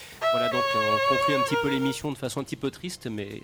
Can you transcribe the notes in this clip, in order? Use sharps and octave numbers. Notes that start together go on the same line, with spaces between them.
E5
C#5
A#4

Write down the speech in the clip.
Voilà donc on conclut un petit peu l'émission de façon un petit peu triste, mais